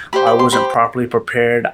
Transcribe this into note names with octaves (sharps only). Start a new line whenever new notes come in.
G4 C5 B5
B5
C6
G4 C5 B5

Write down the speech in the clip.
I wasn't properly prepared.